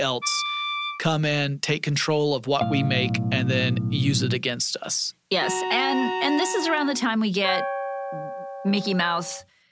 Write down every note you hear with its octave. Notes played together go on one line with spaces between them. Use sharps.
D6
B1 A2 F5
F#4 A#5
C#5 G5